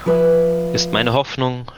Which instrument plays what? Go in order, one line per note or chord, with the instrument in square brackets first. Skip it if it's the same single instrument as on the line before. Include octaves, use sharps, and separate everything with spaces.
[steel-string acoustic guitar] F3 B4 E5